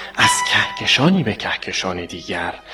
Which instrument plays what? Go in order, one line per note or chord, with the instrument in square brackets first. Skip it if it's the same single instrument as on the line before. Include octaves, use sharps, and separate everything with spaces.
[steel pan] B5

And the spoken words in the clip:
از کهکشانی به کهکشان دیگر